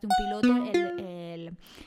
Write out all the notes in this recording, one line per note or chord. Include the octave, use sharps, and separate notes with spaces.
F#5
B3
F4